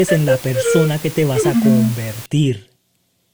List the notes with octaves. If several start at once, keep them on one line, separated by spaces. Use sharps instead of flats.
D5
C5
C5
A#4
A4
F4
A#3
A3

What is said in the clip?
es en la persona que te vas a convertir